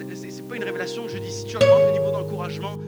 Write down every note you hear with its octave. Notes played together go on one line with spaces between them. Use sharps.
C#5